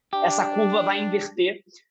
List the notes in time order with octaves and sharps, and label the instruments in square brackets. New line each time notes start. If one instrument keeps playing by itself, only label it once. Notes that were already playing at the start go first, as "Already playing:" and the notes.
[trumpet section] D4 [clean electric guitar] G4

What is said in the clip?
essa curva vai inverter,